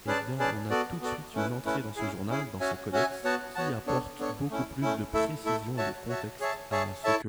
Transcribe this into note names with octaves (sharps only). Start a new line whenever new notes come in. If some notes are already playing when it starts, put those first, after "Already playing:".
C#4 G#4 B4 D5 A5
C#4 G#4 B4 D5 A5
B3 F#4 A4 D5
B3 F#4 A4 D5
A3 C#4 E4 B4
A3 C#4 E4 B4
C#4 E4 G#4
C#4 E4 G#4
C#4 F#4 C#5 E5 G#5
C#4 F#4 C#5 E5 G#5
B3 F#4 C#5 F#5 A5
B3 F#4 C#5 F#5 A5
B3 D4 A4 C#5
B3 D4 A4 C#5
A3 C#4 E4
A3 C#4 E4
A3 E4 A4 E5
A3 E4 A4 E5
F#4 C#5 E5 A5
F#4 C#5 E5 A5
G#4 C#5 E5 A5
G#4 C#5 E5 A5
E4 A4 C#5 E5 A5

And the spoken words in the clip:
eh bien on a tout de suite une entrée dans ce journal, dans ce codex, qui apporte beaucoup plus de précision et de contexte à ce que